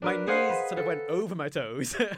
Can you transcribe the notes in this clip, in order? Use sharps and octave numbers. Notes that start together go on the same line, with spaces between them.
D4 A#4 B4
G#4 C5 D#5 F5 F#5
B4
A4